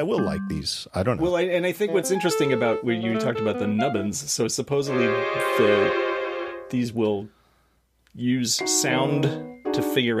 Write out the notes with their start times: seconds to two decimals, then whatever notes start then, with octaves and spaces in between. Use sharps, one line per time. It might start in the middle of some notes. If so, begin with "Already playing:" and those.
0.18 G3
1.87 E3
2.03 C4
2.15 G#5
2.30 A4
2.65 A4
2.87 F3
3.02 F#3
3.14 A3
3.35 A4
3.54 B3
3.79 F5
3.94 E4
4.87 F4 G4 G#4 C5 C#5 D#5
8.59 D#4 F#4 C7
8.88 D#3 B3 C#5 C7
9.65 D4 D#4 F#4 G#4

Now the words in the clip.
I will like these. I don't know. Well, I, and I think what's interesting about when you talked about the nubbins. So supposedly the these will use sound to figure